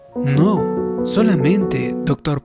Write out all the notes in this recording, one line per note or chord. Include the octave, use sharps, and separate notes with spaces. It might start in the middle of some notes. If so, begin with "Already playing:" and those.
B3
F#3
A4
F#4
B3
F#3
A4
F#4
B3